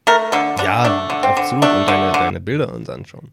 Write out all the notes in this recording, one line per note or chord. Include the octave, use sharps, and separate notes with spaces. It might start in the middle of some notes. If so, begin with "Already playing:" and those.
A3 A#4
D3 A4
D3 D4
A3 D4
D3
C4
D3
A3 D4
D3
D3